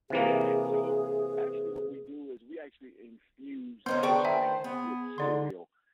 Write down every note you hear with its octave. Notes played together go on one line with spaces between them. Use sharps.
C3 E3 A#3 G#4
B3 C#4 D#4 A#4 C5 C6 G6
D#3 D4 G#4 B4 A5 C#6
E5 G#5 A#5
B3 G#4
D3 D#4 D5 C6